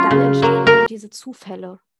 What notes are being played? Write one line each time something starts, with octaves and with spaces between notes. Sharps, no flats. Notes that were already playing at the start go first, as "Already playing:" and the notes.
Already playing: F#3 C#4 F4
C#3
F#3 A#3
A#4